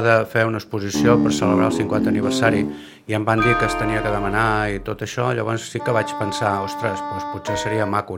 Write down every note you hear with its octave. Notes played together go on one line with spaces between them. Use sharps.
D2
F#2
E2
F1
C3
D2
D#1 D#4 F4 A4 D#6 G6 D7
D4
D#4 B4